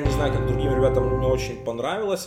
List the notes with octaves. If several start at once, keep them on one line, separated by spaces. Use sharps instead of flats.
E1 A1 G#2 G4 C5